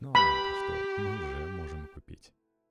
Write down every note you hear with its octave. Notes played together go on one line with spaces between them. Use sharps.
G4 B5